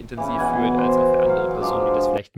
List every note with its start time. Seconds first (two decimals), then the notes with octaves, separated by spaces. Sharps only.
0.17 C#3 E3
0.38 B2 F#5 G#5
0.77 C5
1.25 F#3 F5
1.61 F3 G#3 D4